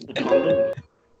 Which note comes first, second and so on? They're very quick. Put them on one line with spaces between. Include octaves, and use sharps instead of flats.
G4 F4 C#5